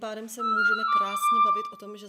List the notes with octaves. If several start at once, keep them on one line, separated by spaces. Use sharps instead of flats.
E6
F6
E6
D6
D6